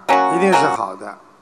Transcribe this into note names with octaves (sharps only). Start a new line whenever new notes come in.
F#3 A#3 C#4 F#4
F#3 A#3 C#4 F#4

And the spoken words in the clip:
一定是好的；